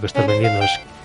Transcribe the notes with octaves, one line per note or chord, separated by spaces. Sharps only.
C#4
C5
F5
G5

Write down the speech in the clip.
que estás vendiendo es